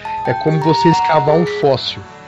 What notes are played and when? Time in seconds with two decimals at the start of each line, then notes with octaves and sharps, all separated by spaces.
0.05 A5
0.25 G5
0.48 G4
0.62 A#5
0.78 A#5
0.92 F#5
1.28 G#4
1.47 B6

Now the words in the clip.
é como você escavar um fóssil.